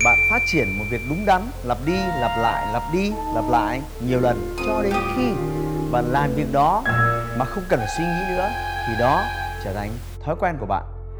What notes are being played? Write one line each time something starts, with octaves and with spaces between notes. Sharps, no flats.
D7
F5 A#5
D#4 A4
F1 F4
A1 C4 D#6
G3 G4 D#6
D#3 C#4
D2 B4
A#2 E6 G#6
G5 G#5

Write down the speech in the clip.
bạn phát triển một việc đúng đắn, lặp đi, lặp lại, lặp đi, lặp lại nhiều lần cho đến khi bạn làm việc đó mà không cần phải suy nghĩ nữa thì đó trở thành thói quen của bạn.